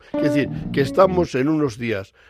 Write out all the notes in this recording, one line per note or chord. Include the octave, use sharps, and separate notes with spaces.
D4
D#1
A#1
C#4
E2